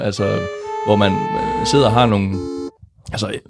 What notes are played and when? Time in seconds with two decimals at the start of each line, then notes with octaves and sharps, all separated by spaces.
0.19 G#4 D5
0.65 A4
1.35 C2 B3 A#4
2.32 C#4 F4 A4